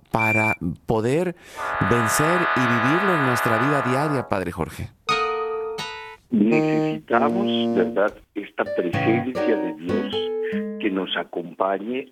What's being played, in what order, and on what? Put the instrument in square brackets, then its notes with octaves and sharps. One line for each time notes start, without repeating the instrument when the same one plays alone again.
[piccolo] D7
[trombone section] E3 G#3 B3 C#4 D4
[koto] A#3 A#4 F#5 [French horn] A4 [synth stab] D#6
[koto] A4 B4 A#5
[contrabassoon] D#3
A#2
[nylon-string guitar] D5
A2 C#3 E3 C#4 D#5
D#4 F#4 G4 A#4 C#5 D5
G#3 B3 C#4 E4
A4 G#5
G#3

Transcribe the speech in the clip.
para poder vencer y vivirlo en nuestra vida diaria, Padre Jorge. Necesitamos, ¿verdad?, esta presencia de Dios que nos acompañe